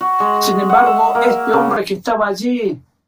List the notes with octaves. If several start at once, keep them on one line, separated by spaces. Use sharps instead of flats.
F#4
G#3
F#5
E5
A#3
C#3